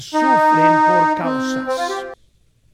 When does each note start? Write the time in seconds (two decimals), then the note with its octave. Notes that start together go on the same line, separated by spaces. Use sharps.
0.14 D#4
1.24 C4
1.67 C4
1.78 F4
1.89 G4